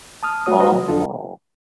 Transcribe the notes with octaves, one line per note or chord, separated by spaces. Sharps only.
A5 D#6 F6
A3 F#4 C#5 D#6
F#4 B4 C5 D#5
F#3
F2 D4 F4 A4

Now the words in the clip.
哦，